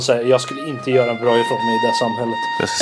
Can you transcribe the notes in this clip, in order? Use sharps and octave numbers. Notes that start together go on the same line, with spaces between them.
D#5
F5
A#5
A#5
A#5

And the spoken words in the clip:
så här, jag skulle inte göra en bra ifrån mig i det samhället. Jag ska